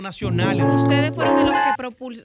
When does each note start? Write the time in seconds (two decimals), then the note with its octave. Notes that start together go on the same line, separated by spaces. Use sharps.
0.22 E2 A#2
0.41 A2 C#3
0.58 A#2 C#4 A4 C#5
1.21 C#4 D#4 F4 A4 C5 C#5
1.51 G#5 A5 C6 F#6